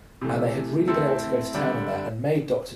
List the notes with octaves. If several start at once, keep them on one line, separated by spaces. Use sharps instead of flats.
C3 E3 A3
A3 C4 E4 A4
D3 G3 D4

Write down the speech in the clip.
and they had really been able to go to town on that and made Doctor